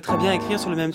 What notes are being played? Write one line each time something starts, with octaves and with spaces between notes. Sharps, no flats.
G#1 D#2 A5 C#6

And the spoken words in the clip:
très bien écrire sur le même